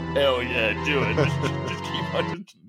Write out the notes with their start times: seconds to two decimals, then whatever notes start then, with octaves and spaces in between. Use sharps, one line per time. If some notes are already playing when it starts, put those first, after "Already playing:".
Already playing: E2 C3 E3 A5 B5
0.76 A#5 C6
1.12 F#2 C#3 E3 A#5 C6
1.82 A5 B5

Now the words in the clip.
hell yeah, do it. Just, just, just keep on just